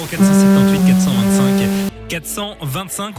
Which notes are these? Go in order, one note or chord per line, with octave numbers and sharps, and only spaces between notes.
G3
F#3
G3